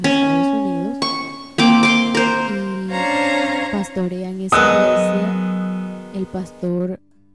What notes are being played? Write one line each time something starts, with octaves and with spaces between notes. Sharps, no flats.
C#4
C#6
A#3 C4 D6
C6 D6
A#4 C5
C#4 D4 C5 C#5 F5 A#5
D#3 F#3 G#3 B3 D#5 D#6 E6 F#6